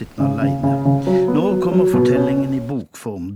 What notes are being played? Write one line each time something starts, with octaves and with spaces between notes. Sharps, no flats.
C#3
C#3
C#3
C#3
F#3
B3
F#3
F#3
B2
C#4
C#4